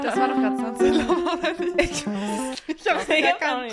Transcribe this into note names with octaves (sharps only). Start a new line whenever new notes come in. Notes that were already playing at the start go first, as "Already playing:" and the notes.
C4 G4
C4
B3
A#3 F#4
F4
E4
F4
F4
D4
G#3 G#4
G3
G#3
A4
C4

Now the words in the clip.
Das war doch gerade Sunset Lover, oder nicht? Ich, habe es nicht erkannt.